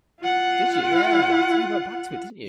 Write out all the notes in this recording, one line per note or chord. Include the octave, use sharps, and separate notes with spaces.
F4 F#5